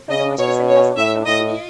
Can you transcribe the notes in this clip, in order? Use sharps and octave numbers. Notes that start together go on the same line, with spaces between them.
C#3 D#5
B2 C#5
C#5
A2 E5
A2 D#5